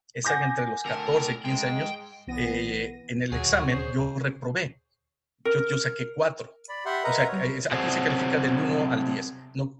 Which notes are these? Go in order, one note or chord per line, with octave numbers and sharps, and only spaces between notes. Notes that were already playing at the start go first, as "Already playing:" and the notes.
F#5 G#5 D6 D#6 G6 A#6
A2 D3 A#4
G#2 G#3 G5
B1 E3 B3 A#6 D#7
D#1 D2 F#3 G#4 C#5
C5
A#4
D5 B5
G4 E5 F#5 B5 C6
A#4 B4 D#5 E5 F#5 A#5
C#5
C3 F#3 C4 D4 G#4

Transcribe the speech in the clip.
esa entre los 14 y 15 años, eh, en el examen yo reprobé. Yo, yo saqué cuatro. O sea, aquí se califica del 1 al 10, no,